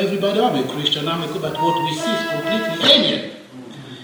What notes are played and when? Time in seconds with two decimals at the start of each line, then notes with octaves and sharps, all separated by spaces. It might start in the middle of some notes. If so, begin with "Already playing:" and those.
1.55 A#5
1.98 E4
2.43 E4